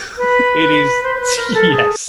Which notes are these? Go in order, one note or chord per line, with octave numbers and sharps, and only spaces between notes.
B4
C5
C5
B4
A#4
A4
G#4